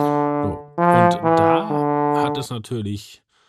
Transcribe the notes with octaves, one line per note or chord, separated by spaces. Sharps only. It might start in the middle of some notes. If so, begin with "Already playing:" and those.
Already playing: D3
F3
E3
D3